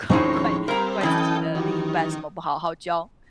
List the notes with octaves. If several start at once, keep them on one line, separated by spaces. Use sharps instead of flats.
D#2 A2 F3 G#3 C4 C#4 D#4 C#5
G3 C4 A#4 F5 A#5 B5 G#6
F#2 E3 C#4 A4 D#5 G5
D#3 F#3 G4